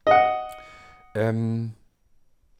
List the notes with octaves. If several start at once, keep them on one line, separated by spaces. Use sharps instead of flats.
D#5 F#5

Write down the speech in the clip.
Ähm,